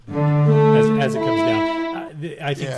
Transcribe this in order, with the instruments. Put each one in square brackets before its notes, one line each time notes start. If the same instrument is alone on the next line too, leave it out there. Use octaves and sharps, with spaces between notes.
[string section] D3
A3
E4